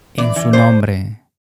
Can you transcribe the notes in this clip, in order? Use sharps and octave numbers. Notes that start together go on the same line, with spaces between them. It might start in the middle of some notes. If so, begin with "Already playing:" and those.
E3 D5
E3
A2 C5